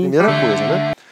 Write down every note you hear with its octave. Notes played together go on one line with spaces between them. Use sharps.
G3
D3 A3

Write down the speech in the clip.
Primeira coisa, né?